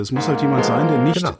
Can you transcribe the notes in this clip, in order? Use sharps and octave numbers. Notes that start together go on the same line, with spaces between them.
G#2 A#3
F3 G#3 B3